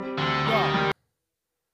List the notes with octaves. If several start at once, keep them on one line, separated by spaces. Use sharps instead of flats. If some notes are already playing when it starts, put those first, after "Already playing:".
Already playing: G3 C4
D2 D3
D#3 G3
G3